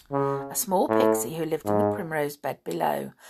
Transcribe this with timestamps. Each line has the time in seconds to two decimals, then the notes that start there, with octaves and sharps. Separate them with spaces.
0.12 C#3
0.89 A2
1.66 G#2